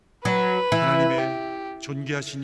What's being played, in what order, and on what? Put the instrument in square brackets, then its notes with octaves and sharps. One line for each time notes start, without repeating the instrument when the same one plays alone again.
[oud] F#3 [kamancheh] B4
[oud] E3
[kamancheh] G4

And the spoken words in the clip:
하나님의 존귀하신